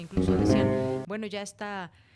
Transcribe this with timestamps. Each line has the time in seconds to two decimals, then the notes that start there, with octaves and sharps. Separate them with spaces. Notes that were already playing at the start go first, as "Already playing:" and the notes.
0.17 F#2
0.28 F#2
0.39 G#2
0.50 C3